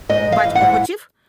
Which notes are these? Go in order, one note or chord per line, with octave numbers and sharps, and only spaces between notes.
G#2 D#5
G#2
F5
E3
F#5
G#2